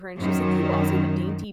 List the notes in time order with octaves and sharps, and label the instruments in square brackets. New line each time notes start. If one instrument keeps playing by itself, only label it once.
[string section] F#2 D#3